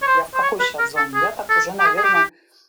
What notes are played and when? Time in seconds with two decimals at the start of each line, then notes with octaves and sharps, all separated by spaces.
0.02 C#5
0.07 C5
0.34 C5
0.42 C#5
0.60 B4
0.79 A#4
0.97 A4
1.15 G#4
1.50 A4
1.80 G4
1.86 G#4
1.97 G#4
2.04 G4
2.14 G4